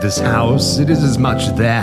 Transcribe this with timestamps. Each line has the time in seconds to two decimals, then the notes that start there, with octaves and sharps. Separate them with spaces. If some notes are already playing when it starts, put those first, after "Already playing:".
Already playing: D5
0.17 F2 D3 G3 B3
0.52 A1 G2 D3 F3 C4
0.90 D2 C3 E3 A3 C4
1.26 E2 C3 E3 A3 C4 E5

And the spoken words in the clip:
this house. It is as much their